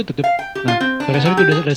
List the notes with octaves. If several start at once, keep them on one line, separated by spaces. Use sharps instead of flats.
F5
G5
G4
F4
C4
D4
B3
F#3
G4
G#4